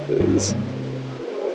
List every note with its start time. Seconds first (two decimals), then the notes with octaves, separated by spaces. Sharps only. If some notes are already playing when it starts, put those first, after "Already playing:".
Already playing: D3
0.20 G2 F#3 G#3
0.49 C3 G#3 A#3